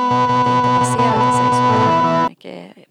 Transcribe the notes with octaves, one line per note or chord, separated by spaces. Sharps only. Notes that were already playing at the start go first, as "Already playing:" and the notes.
Already playing: B3
B2
B2
B2
B2
B2
B2 B3
A3
B2 B3
B2
B2
A2
E3
E3